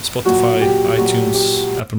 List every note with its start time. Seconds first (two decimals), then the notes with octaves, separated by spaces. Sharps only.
0.25 A#2 F#3 F#4
0.62 G4
0.98 A#2 F#3 F#4
1.35 G4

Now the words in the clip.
Spotify, iTunes, Apple